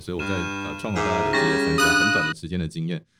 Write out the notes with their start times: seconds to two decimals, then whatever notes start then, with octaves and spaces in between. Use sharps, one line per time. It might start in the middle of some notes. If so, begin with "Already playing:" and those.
0.19 G2 F6 D#7 E7
0.96 G#2 E5 A#5 D6
1.33 C#3 G3 G4 C#6 A6 A#6
1.78 D4 F5 B5 D#6 F#6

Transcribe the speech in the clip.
所以我在呃创投大概累积了三家很短的时间的经验，